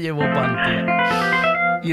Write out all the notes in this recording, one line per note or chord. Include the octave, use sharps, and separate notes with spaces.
F3 A3 C4
A4
G4
F4
F4
B4
F3 B3 A4
G4
C5
E5
F5